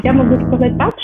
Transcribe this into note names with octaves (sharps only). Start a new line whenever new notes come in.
A1 E2 G#2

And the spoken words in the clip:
я могу сказать так,